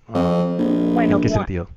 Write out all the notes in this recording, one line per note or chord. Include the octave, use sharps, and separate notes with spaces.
F2
A#1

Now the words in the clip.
Ah, bueno, ¿En qué sentido?